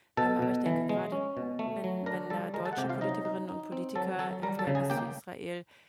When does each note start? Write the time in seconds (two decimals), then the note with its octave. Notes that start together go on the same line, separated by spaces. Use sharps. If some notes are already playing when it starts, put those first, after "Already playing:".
0.17 B2 A4 A5
0.42 B2
0.66 E3
0.89 G#3
1.12 C#4
1.37 B2
1.59 A3
1.84 F#3
2.06 D4 A#4 A#5
2.30 G3 A4 A5
2.54 G#3 A#4 A#5
2.65 A4 A5
2.73 F#5
2.77 C3 G4 G5
2.89 F4 F5
3.01 F#3 D#4 D#5
3.25 D#4
3.49 D#4
3.72 C4
3.95 F#3 A4 A5
4.19 F#3 A4 A5
4.43 G3 A#4 A#5
4.59 A4 A5
4.67 C#3
4.75 G#4 G#5
4.90 A#3 G4 G5